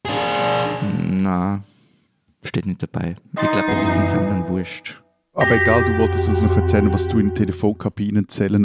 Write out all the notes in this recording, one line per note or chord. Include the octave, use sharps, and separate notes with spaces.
D4 G#4
D#4 D#5 C6 A6
F#2 E3 B3 C7
F2 F#4 G4 A#6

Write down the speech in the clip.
Na, steht nicht dabei. Ich glaube, das ist den Sammlern wurscht. Aber egal, du wolltest uns noch erzählen, was du in Telefonkabinenzellen